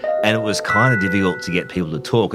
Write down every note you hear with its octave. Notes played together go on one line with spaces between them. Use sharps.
D#5 F5
E6 F#6 B6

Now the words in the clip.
And it was kind of difficult to get people to talk.